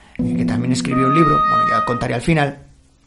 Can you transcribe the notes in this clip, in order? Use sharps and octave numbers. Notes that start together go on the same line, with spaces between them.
A#2 F3 B3
D#5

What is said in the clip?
que también escribió un libro, bueno, ya contaré al final,